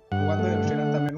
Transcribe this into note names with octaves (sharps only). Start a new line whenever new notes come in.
G2 F#5
A3
D3